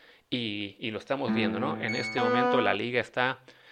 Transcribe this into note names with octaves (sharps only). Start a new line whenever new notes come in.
A2
C#7
B3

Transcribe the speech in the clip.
y, lo estamos viendo, ¿no? En este momento la liga está,